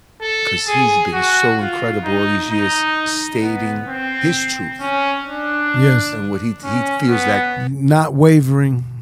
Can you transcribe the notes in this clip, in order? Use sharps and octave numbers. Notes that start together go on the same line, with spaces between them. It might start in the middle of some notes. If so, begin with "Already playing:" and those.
A4
G#4
F#4
F4
D#4
D#4
B3
C4
C#4
D4
C#4
B3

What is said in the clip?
Because he's been so incredible all these years stating his truth Yes. and what he he feels like. Not wavering.